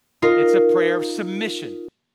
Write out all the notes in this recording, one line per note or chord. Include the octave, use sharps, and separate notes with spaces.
D#4 F4 A#4 F5